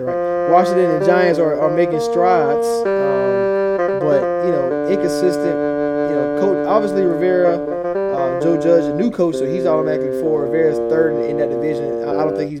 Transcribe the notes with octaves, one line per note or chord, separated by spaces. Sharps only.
F3
G3
D3
F3
A#3
G3
F3
G3
F3
G3
F3
D3
F3
D3
D3
F3
F3
G3
F3
D3
C3
A#2
G2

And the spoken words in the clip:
it right. Washington and Giants are, are making strides. Um, but you know, inconsistent. You know, coach obviously Rivera, uh, Joe Judge, a new coach, so he's automatically for Rivera's third in, in that division. I, I don't think he's